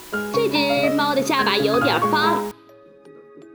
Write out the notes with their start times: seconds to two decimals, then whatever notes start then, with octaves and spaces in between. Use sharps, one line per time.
0.12 G#3 F6
0.34 C#3 C#6
0.54 G#3 A#5
0.69 F5
0.76 C#3
0.83 D#5
0.97 G#3
1.18 C#3
1.39 G#3 G#6
1.60 C#3
1.74 D#6
1.81 A#2 F6
2.02 G#3 C#6
2.23 G#3 A#5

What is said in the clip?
这只猫的下巴有点方。